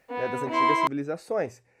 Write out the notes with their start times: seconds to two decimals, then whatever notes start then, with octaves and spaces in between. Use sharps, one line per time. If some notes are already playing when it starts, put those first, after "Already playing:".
0.10 B3
0.49 E4 C6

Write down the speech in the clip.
né, das antigas civilizações.